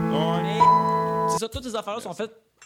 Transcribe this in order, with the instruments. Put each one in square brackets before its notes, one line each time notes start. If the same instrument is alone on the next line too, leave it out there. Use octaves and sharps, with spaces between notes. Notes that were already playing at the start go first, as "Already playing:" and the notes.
Already playing: [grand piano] E3 A3
B5